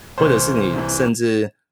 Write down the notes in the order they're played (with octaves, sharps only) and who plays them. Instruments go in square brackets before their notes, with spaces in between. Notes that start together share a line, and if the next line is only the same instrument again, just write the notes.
[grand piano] C2 C3 E3 C5
C2 C3 E3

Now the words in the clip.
或者是你甚至